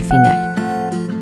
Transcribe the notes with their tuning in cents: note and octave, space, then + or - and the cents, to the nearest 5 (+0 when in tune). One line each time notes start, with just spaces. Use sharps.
F#5 +0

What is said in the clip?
final.